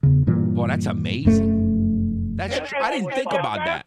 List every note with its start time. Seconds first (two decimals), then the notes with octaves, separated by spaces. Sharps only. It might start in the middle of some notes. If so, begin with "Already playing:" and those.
0.03 E2 C#3
0.27 G2 A#2 E3 G3
1.25 F1 F#2 A3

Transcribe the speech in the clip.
Boy, that's amazing. That's And- I didn't and- think about that.